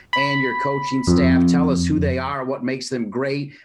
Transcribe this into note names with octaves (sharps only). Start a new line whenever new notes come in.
B5
F2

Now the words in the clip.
and your coaching staff. Tell us who they are, what makes them great.